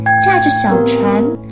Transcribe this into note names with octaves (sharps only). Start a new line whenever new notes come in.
G5 G#6
B3 C4 G4 A#4